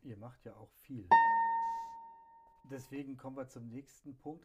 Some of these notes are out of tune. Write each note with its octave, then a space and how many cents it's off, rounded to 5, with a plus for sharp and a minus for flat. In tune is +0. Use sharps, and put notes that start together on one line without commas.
A#5 -30